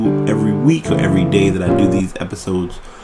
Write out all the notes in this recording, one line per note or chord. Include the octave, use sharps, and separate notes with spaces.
D3 G3 D4
C#3 E3 A3
A#2 G3 A#3 C#4 F4